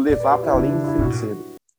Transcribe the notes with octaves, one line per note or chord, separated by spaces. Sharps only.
A#2 D5
B4
G4
E4
C#3 D4
D4
E4
B2 F#4
A#2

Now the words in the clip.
levar para além do financeiro.